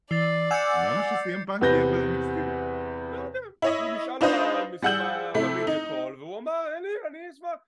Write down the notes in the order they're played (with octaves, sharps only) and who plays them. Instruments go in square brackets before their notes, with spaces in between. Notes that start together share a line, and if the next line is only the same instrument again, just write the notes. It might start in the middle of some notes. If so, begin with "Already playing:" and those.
[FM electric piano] E3 [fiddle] D5 [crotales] A6 C7
[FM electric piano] F#5 G#5 E6 [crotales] D6 G6 C#7
[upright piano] E2 C3 B4 G6 A#6
[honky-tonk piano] E4 C#5 D#5
D4 D#4 F4 B4 C5 D#5
G3 G#4 F#5 E6 G6 F#7
C3 A3 E4
D#4